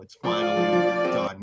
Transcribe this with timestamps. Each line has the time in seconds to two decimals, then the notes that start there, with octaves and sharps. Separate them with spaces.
0.25 F3 D5
0.41 F4
0.57 F3
0.73 F3
0.89 F3
1.05 C4